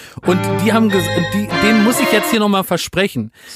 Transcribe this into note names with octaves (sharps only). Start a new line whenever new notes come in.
A1 G3 D4
G#1 C5 G#5 A#6
C#3 E4 F4 D5 F5 G6
D#4 F4 C#5 E5 F5 C6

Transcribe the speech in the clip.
Und die haben, die, denen muss ich jetzt hier nochmal versprechen.